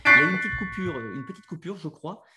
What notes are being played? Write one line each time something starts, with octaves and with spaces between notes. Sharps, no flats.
C#6 F#6 A6 B6 C7 D7